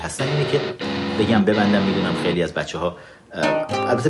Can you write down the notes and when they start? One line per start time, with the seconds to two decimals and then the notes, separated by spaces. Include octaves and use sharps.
0.20 F#4 G4 A#4 C#5 D#5
0.81 F#2 C3 G#3 C#4 F4 B4
1.54 D3 A#3 D#4 F4 G#4 B4
3.43 D#3 D4 D#4
3.69 G#2 C4 G4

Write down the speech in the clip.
هستن اینه که بگم ببندم می‌دونم خیلی از بچه ها البته